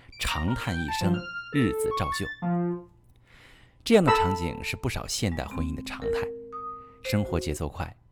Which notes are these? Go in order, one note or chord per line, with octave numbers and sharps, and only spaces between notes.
D7
A#5
A#4
G5
A5
F3
F6
A4
C#6
A6
F3
A4 B5 E6
G#3
C4
A#4
D#6
C5
F#4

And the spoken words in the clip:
长叹一声，日子照旧。这样的场景是不少现代婚姻的常态，生活节奏快，